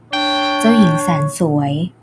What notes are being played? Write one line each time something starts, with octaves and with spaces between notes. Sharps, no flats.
D4 C#5 G5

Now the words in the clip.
เจ้าหญิงแสนสวย